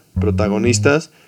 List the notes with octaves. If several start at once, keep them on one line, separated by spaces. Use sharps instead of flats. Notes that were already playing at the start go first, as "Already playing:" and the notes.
F#2
G3
G#2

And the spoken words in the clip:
protagonistas.